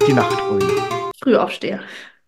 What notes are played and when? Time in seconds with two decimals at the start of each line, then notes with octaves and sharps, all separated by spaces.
0.01 G#4
0.10 G4
0.20 F4
0.30 G4
0.61 G4
0.69 G#4
0.77 G4
0.91 F4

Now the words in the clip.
die Nachteule? Frühaufsteher.